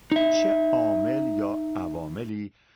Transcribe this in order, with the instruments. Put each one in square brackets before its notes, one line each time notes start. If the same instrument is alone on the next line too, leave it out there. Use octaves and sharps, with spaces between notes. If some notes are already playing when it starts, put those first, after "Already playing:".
[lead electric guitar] D#4 E5